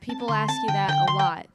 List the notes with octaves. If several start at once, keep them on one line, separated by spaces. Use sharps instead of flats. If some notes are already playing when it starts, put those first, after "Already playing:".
C4 A5
A5
D3 C6
C4 A5
D3 G5
D3 G5
D3 C6
G5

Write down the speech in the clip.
People ask you that a lot.